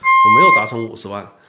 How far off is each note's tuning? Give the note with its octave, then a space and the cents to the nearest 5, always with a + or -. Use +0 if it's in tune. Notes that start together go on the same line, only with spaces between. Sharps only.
C6 +25